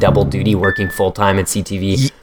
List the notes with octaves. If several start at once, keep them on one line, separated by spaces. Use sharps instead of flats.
C#2
C3
A6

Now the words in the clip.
double duty, working full time at CTV.